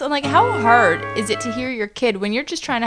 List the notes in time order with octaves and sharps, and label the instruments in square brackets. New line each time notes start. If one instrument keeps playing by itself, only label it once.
[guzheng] G#2 A3 C#4 [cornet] F5
[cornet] G4
C#5
E5